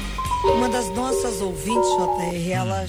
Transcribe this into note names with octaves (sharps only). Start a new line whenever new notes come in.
C6
B5
G4 A#4 C#5 A#5
G4 A#4 C#5
B5
F#4 B4 D5 A#5
A5
G#5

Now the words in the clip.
Uma das nossas ouvintes, JR, ela hum.